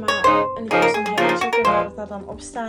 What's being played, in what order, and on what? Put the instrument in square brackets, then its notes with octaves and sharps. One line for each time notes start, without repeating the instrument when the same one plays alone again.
[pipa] C#5
[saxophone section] C#3 G#3 D#4 [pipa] C5
[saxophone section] C#3 F3 A#3 D#4 [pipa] G#4
[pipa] A#4
G#4
G#4
[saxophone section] C#3 F3 A#3 D#4 [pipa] F4
[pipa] F4
F#4
A#4
[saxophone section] A#2 F3 G#3 [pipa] C5